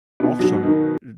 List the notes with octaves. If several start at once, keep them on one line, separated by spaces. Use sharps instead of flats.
B2 B3
F#3 F#4
F#3 F#4
D#3 D#4